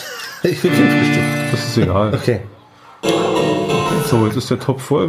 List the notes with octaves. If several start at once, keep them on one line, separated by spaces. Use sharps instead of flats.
A#2 D3 D4
F#2 A2 E3 F3 C#4 D4
B1 G2 D#3 A#5 B5
D3 F3 G#3 C4
A#4 E5 F#5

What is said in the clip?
Ich will kein Frühstück. das ist egal. Okay. Okay, so, jetzt ist der Topf voll.